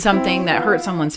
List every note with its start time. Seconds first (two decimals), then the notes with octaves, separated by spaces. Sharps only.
0.12 C4 E4
0.51 B3 F4